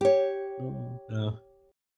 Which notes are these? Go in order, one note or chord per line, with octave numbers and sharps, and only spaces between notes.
G4 C#5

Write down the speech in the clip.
do, É.